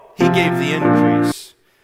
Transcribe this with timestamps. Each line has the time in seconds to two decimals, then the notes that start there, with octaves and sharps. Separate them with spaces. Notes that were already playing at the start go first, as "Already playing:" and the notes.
0.20 C3 F3 C4 F4
0.82 A#2 F3 D4